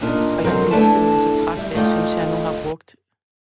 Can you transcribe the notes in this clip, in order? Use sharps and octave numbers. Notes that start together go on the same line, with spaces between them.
A#2 D4 D#4 A#4
D3 F#3 G#3 C4 A#4
A3 D4 E4 A4 B4 A5
G3 E5
A3 D#4 F4 D5 G5